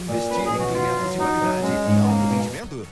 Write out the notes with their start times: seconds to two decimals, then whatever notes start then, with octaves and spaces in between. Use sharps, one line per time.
0.08 A#2
0.30 C#4 B4
0.46 G#4
0.53 B2
0.60 F#4
0.74 F4 F#4
0.97 F#3
1.18 D#4 F#4
1.41 F#3
1.62 G#3 C#4
1.84 G#2
2.02 B3
2.06 A#3 C#4
2.29 B2